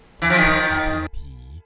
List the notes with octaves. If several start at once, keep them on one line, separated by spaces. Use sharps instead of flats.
E3
F3
D#3